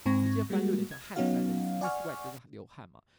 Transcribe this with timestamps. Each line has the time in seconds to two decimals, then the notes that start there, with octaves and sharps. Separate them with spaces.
0.06 G#2 C4 C#6 G#6 A#6
0.50 G3 G#3 A#3 F#4
0.91 G#6
1.16 F#3 B3 C#4 D#4 F#4 F5
1.81 D5 F#5 G#5 C#6 F6